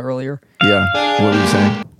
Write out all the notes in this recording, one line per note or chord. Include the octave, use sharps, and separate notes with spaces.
F5
D4 G#4
G#3 A#3 G4